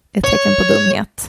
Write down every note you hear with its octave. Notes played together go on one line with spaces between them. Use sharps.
C#5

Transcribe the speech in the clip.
ett tecken på dumhet.